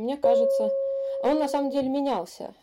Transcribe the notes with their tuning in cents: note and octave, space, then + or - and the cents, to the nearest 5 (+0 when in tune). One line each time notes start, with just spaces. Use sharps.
C#5 -30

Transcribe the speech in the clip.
Мне кажется, он на самом деле менялся.